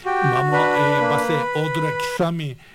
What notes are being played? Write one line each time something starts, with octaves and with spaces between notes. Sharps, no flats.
F#4 G4 G5
D4 B4 B5
A#3